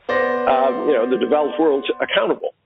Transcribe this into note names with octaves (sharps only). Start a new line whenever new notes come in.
B3 C5 D5 A#6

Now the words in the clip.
uh, you know, the developed world accountable.